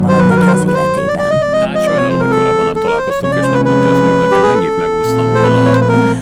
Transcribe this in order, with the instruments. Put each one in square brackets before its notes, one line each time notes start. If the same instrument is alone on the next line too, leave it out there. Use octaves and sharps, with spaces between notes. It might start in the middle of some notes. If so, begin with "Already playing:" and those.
Already playing: [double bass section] G2 D#3 F#3
[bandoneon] C5
B4
A#4
B4
A#4
C5
B4
B4
C5
C#5
D5
D5
D#5
[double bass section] C3 F3 G#3 C4 [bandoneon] D5
[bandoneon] D#5
D#5
D5
C#5
C5
A#4
A4
A4
A#4
C5
C#5
[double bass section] C3 F3 G#3 C#4 [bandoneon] C#5
[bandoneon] D5
C5
B4
B4
G4
G#4
A4
[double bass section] A#2 F3 A3 C4
[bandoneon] C5
B4
C#5
C5
B4
A#4